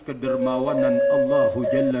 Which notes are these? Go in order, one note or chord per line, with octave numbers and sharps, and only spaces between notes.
C5
C5
D#5
C#5
D#5
C#5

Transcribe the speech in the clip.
kedermawanan Allah Jalla